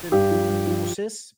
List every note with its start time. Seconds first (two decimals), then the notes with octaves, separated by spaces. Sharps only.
0.12 G2 G4
0.31 F3
0.49 G2
0.67 F3